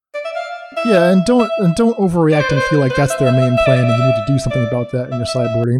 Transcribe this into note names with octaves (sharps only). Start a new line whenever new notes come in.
D5
E5
F5
E5
E5
D5
C5
B4
C5
B4
C5
E5
E5
E5
E5
D5
E5
E5
D5
E5
E5
E5